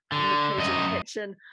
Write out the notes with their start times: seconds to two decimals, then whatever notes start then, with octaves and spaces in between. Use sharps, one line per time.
0.12 D3
0.58 F#2 D#5